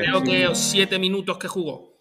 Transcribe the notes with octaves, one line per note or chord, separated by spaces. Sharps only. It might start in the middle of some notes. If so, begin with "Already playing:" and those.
D#3 C4
D#3 G3 A#3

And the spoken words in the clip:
Creo sí. que siete minutos que jugó.